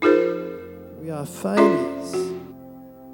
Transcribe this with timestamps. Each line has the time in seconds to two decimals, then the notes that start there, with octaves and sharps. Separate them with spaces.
0.02 D#4 F4 G#4 A#4 C5
1.57 C#4 F4 A4 D5 E5 C6
2.14 F#4